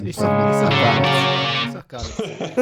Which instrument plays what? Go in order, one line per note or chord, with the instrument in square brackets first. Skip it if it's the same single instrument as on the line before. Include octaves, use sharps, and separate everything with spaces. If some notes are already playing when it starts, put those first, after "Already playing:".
[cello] C#3 [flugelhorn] G#3
[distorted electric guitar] D3 [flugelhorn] F#3
[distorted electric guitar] A#3 D5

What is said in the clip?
Ich sag, ich sag gar nichts. Ich sag gar nichts.